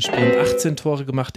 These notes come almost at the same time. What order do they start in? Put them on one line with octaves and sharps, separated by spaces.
G4 G#3 F#4 B4 C4